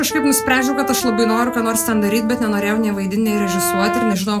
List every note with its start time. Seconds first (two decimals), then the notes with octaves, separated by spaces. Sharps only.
0.11 A4
0.56 G4
1.01 F4
1.46 E4
1.91 D4
3.26 F4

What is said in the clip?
kažkaip nusprendžiau, kad aš labai noriu ką nors ten daryti, bet nenorėjau nei vaidinti, nei režisuoti ir nežinau,